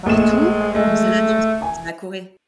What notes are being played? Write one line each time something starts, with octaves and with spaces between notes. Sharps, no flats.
A#1 G#3 A3 E7
G#3 A3
G#5